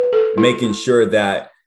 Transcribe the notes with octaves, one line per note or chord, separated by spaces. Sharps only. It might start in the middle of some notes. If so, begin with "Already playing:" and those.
Already playing: B4
A4
E4
E4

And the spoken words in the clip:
making sure that